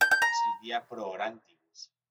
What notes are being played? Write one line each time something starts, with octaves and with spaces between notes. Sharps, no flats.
G6
G6
A#5